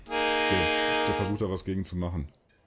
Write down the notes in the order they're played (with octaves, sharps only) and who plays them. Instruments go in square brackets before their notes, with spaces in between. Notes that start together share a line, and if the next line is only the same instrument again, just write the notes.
[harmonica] A#3 D#4 G#4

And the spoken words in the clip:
der, der versucht da was gegen zu machen.